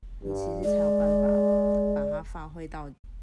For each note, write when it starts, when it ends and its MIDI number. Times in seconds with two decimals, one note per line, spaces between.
0.23 0.61 43
0.64 2.21 56
0.64 2.17 74